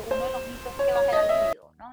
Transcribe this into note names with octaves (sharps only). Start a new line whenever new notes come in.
C5
C#5
C#5
D#5
E5